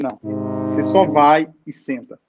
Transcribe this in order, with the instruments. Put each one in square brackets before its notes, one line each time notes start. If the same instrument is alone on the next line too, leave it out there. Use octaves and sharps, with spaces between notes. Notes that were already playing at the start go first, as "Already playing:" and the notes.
[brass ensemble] G#2 C3 D#4